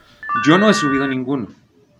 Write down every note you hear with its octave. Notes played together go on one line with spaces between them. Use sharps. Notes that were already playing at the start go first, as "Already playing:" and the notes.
A6
D6
F#6
G6
A#6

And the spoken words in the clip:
Yo no he subido ninguno.